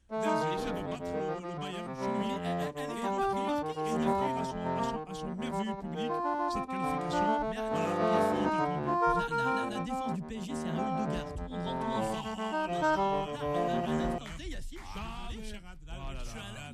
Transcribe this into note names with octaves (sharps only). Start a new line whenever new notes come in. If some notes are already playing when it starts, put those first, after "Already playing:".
A3
D#4
D#3
G2
F2
F2
F2
D#3
F3
F3
D3
F3
C3
G3
F2
F2
F3
D3
D3
A#3
G3
G4
G3
D4
D#3
D#3
D#2
G3
C3
F2
F2
C3
A#3
D#3
D#3
D#2
D#2
G3
G3
D#2
D#3
F4
D4
F4
C4
C4
D3
F3
D4
A3
A3
A3
G2
F3
A3
G2
D2
D#4
D3
D2
F4
A#4
A#4
A#4
C4
A#2
C4
C4
D#2
D#2
D#2
D#2
D2
C4
D2
D3
F2
F2
F2
C3
A3
A2
A3
A3
A3
D#4
F3
D#4
G3
D3
D3
D3
F3
D#2
D#2
F3